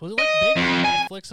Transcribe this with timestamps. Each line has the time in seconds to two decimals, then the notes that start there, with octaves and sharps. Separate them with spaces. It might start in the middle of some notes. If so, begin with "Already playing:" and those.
0.19 D#5
0.57 F2
0.85 G#5